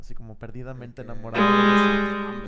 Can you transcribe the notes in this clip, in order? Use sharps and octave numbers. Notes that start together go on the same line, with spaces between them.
G3 G#3